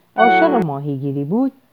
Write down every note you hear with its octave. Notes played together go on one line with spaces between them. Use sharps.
A2 F#3 F#5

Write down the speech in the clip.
عاشق ماهیگیری بود